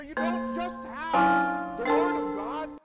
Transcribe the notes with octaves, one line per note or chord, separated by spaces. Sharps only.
A#3 C5
F#3 C#4 D4 E4 F4
C4 D4 A4 A#4 C6